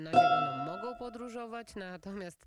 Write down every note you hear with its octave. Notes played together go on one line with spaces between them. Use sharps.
E5 F5